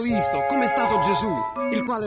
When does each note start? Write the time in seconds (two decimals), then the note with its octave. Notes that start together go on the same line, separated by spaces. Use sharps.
0.08 G#4 C#5 F5
0.80 A5 B5
1.23 E5
1.56 B3 C#5 D6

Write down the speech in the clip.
visto come è stato Gesù, il quale